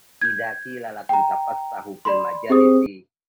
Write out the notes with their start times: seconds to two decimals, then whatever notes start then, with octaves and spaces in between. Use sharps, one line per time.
0.22 G6 G#6
1.09 G5 A#5
2.05 D5 B5 C6
2.50 C4 G4 G#4 D#6